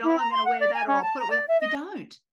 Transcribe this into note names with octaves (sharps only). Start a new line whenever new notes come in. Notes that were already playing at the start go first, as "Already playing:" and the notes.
E4
A#5
C6
F#5
D5
G#5
C#4
A5
A#5
D5
E5
D#5